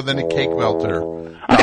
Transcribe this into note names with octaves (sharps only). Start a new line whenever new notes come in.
E2